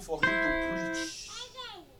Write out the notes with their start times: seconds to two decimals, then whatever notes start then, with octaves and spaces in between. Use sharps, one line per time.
0.23 E4 C5